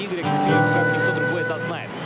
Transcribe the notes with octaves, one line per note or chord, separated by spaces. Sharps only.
D3 G3 C4
A#2 D#3 B4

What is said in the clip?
Игорь Акинфеев, как никто другой, это знает.